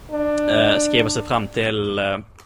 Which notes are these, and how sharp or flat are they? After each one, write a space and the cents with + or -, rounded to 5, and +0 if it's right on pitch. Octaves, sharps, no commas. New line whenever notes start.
D4 +20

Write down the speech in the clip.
eh, skriver seg frem til eh,